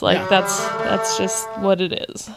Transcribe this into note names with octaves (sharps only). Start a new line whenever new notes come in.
F#3
G3
A3
A3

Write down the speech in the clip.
Like Yeah. that's that's just what it is.